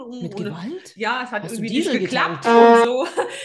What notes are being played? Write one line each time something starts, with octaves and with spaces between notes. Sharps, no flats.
A#3